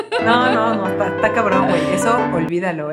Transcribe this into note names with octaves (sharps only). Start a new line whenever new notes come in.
F5
A2 E3 E5
D5
G2 E3 B4
B4
C5
B4
F2 D3 C5
D5
D5
B4
E2 D3 A4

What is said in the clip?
No, no, no, está, está cabrón, güey. Eso olvídalo.